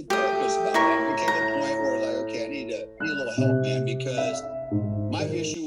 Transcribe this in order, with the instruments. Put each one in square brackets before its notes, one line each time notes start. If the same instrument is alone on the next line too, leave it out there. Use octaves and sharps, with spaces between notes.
[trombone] A3 [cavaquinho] G4 D#6
[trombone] A2 [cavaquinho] E4 A#4 C#6
[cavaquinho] A#5
[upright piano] F#6
C3
E5
G#2
D#3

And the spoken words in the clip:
a therapist about it. There became a point where it's like, okay, I need a I need a little help, man, because my issue